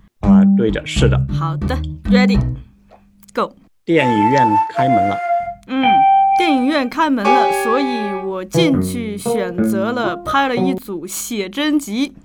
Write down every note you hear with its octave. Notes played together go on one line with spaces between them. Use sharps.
G3
D#3
C2
D3
D#2
G3
B1
A5
F5
G5
G4 C#5 G#5 C#6 D6
E3
F#2
A#3
A2
F4
D#5
F#3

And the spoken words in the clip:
啊、对的，是的。好的，Ready，Go。电影院开门了。嗯，电影院开门了，所以我进去选择了拍了一组写真集。